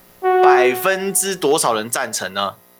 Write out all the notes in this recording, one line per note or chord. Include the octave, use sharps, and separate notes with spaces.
F#4